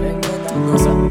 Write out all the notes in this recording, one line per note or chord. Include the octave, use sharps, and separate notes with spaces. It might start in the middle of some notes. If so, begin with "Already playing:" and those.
Already playing: E3 G3
D3
F#3 A3